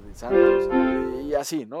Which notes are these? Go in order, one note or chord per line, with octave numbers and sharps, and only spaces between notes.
G3 F4 C5
C4 F4 A4